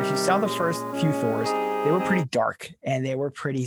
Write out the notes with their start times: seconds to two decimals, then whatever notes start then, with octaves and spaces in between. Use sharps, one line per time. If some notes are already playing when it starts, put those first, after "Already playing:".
Already playing: C3 D#3 G3
0.39 A#2 G#3 C#4
0.91 A#2 G#3 C#4
1.43 G3 C4 D#4 G#4
1.96 G3 C4 D#4 G#4